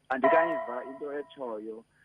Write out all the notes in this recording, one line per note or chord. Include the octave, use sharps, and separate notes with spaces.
E5 B5 A#6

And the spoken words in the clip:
andikayiva into etshoyo